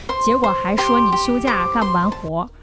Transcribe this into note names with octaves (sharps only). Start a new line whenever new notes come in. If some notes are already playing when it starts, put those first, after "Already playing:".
C5 C6
C5
G4 C6
G4
C5 D6
C5 C6
A5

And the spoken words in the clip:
结果还说你休假干不完活儿。